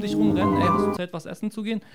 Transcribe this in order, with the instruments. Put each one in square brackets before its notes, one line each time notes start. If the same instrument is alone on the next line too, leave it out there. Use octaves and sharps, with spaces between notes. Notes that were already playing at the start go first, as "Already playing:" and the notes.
Already playing: [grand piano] G#3
D#3
G2
G2 C6
B5
G3 D6
G#3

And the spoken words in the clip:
dich rum rennen. Ey, hast du Zeit, was essen zu gehen?